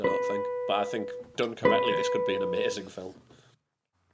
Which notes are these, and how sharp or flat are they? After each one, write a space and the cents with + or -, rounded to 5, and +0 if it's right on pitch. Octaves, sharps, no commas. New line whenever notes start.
B4 +0
B4 +0